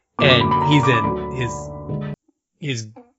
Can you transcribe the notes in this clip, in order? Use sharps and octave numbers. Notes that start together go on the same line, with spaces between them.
F#2 D3 F#3 A#3 D6
D6
B5
B5
A#5
A#5
D6
D6
D2 D3 F#3 B5
D3 G#3